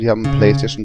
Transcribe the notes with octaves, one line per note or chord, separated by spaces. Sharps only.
C#3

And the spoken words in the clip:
die haben PlayStation